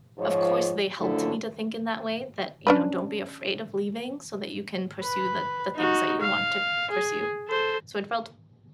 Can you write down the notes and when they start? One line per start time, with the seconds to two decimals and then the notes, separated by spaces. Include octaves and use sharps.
0.19 G#2 F3 C#5
1.00 F#2 D3 F3 A3 D4 E4
2.67 C#4 D4 B4
5.03 B4
5.76 D#4 F#4
6.21 F5
6.90 G#4
7.48 A4 C5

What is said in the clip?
of course they helped me to think in that way that you know don't be afraid of leaving so that you can pursue the the things that you want to pursue. So it felt